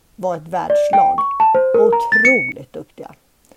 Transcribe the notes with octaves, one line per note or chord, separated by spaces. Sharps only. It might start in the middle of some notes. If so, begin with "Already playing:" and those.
D5
G5
C#6
A5
C5
A#4
A#5
A6
C#7